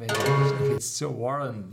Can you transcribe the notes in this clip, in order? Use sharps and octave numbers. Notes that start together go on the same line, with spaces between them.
G#3
A2
G3
C#3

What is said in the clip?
wenn der nicht, dann geht es zu Warren.